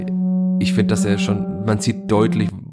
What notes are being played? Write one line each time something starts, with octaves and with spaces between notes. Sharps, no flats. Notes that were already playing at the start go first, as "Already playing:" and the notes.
Already playing: F#3
G3
F3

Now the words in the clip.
ich finde, dass er schon, man sieht deutlich,